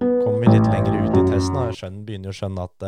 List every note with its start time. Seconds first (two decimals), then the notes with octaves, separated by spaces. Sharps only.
0.01 B3
0.46 A1
1.14 F#2